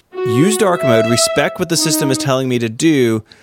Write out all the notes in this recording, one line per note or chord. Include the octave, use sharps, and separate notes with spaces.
F#4
E5
D#4